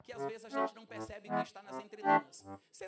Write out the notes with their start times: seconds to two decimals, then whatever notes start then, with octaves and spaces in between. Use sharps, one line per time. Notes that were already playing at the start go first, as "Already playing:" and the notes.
0.15 C#3
0.52 F#3 A3 C#4
0.90 A2
1.28 E3 G#3 B3
1.66 C3
2.03 E3 A3 D4 G4
2.41 G2